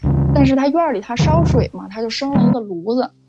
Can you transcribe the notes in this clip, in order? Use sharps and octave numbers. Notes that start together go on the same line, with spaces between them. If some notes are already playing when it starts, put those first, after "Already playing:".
D2 C#3 E3
E2 C3 D#3 F#3
D#3 G3 A#3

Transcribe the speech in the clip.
但是他院儿里他烧水嘛，他就生了一个炉子，